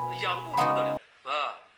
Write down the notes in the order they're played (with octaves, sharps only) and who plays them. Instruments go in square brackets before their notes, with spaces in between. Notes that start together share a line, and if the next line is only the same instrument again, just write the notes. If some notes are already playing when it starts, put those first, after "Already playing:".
Already playing: [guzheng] B2 [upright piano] G#5 B5
[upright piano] B5
[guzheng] C#3 G#3 B3 D#4 F#4 [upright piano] F#5 A#5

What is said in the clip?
仰慕的不得了啊！